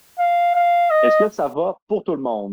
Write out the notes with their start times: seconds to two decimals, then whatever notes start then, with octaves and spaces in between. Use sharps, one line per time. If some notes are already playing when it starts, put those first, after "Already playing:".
0.18 F5
0.55 F5
0.91 D#5